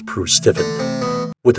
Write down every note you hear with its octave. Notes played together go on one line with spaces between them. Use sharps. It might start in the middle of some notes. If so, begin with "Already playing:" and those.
Already playing: A3
C3
E3
D3 A3
C3 A3
B2 E3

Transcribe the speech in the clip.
Prue stiffened. With